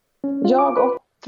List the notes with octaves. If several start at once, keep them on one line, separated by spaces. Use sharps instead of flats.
C#4
F4
D6
B4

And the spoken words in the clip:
jag och...